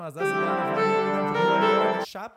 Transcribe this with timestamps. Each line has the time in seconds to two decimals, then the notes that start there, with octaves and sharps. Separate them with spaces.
0.20 D3 G3 C4 E4 G4
0.77 D3 G3 D4 A4
1.34 E3 G3 C4 E4 A#4
1.62 A4